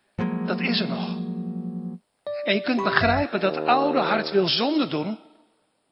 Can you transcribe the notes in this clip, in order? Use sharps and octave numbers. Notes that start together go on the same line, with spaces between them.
F3 F#3 G#3 A#3
D5
G4 B5 C#6
G#1 F#2 E5 B6
D#2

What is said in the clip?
Dat is er nog. En je kunt begrijpen dat oude hart wil zonde doen,